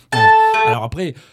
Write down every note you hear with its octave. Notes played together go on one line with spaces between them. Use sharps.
A4 A5
A3